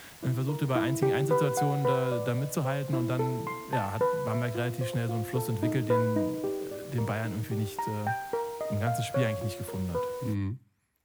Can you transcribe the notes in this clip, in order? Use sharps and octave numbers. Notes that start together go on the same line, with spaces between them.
E4
A#4
E4
G4
B4
F#5
B4
D5
D#5
C5
E4
A4
C6
A5
B4
E5
F4
C5
F4
A4
D#4
B4
D#4
G4
D5
A#4
D#4
G4
A#5
G5
A#4
D#5
F5
C#5
F4
A#4
B4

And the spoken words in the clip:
versucht, über einzigen Einsituationen da, da mitzuhalten. Und dann ja, hat Bamberg relativ schnell so einen Fluss entwickelt, den, äh, den Bayern irgendwie nicht äh, im ganzen Spiel eigentlich nicht gefunden hat. Mhm.